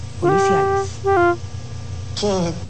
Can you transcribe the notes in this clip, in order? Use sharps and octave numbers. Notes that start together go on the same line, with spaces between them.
F4
G4
G4
F4